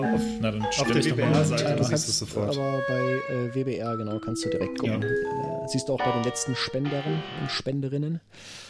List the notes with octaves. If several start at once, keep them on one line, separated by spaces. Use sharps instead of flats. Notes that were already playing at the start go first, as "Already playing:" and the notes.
A3 B3 A#4
B4 G#5 A5
A#3 E4 F#4
D#3 B3 C#4 D4 A#4 C#6
G4 D5 D#5
C#5
E6
E4
B4
C4
G#4
A5
E5
A#4 D5 F#5 B5
F4 G4
G3